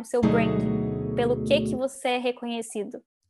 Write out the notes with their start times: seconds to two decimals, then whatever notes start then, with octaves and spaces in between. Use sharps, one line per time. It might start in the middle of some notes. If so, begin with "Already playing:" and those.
0.23 D2 B2 F#3 A3 D#4 G#4